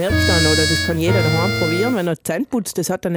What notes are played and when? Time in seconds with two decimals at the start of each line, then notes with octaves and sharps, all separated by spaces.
0.10 F2 A2 D#4 C#5
1.07 A2 A#4 F5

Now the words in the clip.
gemerkt habe, oder das kann jeder daheim probieren, wenn er Zähne putzt, das hat einen